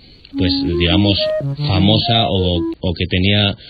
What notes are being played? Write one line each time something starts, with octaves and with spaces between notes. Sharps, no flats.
C#4
F4
D#4
D#5
C#3
D3
D#3
F5
A#4
E4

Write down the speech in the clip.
pues digamos, famosa o, o que tenía